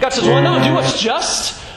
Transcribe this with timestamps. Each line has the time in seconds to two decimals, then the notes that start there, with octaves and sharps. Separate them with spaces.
0.21 C#3 F4
0.52 C3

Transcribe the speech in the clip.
God says, well, not do what's just.